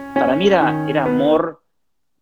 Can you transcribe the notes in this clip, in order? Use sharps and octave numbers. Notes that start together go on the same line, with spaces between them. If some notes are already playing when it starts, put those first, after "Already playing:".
Already playing: C#4
C#4
D#3
B3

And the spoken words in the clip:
para mí era, era amor